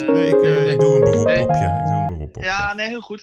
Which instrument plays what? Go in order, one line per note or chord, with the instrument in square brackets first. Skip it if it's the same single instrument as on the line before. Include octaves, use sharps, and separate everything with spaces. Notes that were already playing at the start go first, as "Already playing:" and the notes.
Already playing: [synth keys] D#4
C#4 A#4 C#5
G#4 C5
D#3
G#4 C5
D#3 G#4 C5
A#4 C#5
A#3
C5 D#5
D#3 F5 G#5
D#3